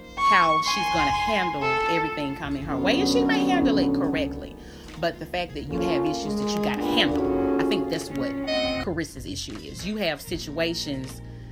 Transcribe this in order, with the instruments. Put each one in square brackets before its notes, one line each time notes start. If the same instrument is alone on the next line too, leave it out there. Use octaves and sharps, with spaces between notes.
[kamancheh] C#6
G#5 C6
A4
[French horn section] D3 F#3 B3 C#4
A#3 C#4 F4 A4
G#3
A#2 B3 D4
D#2 C#3 C#4 F4 F#4 A4
[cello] A#2 C#4
[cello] C4 F#5 [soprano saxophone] D#5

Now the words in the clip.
how she's going to handle everything coming her way and she may handle it correctly but the fact that you have issues that you got to handle i think that's what kerissa's issue is you have situations